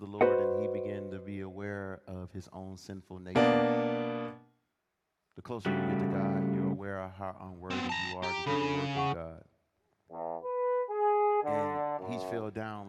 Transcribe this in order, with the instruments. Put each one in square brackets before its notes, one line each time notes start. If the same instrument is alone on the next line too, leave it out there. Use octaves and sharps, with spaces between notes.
[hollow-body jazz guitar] F#4 B4 C5 D#5 F#5
[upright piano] B2 A#3 B3 D4
[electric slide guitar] C#3 G3 A3 F#4 G4
[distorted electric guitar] B3 C4
A5 A#5
[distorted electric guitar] G4 [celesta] A#5
[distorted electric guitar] C#3 [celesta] D4 A4 B5
[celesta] G#4 F#5 C#6
[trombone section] E2
B4
G#4
D3
F#2